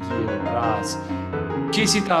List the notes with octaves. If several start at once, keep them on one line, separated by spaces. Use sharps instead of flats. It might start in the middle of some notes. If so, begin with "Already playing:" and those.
Already playing: F#2
A#4 C5
D#3
B4 C#5
F#2
D#5 F5
D#3 A#4 C5
F#2
F#2
E2 A4 B4
G#4 A#4
C#3
G4 A4
E2
G4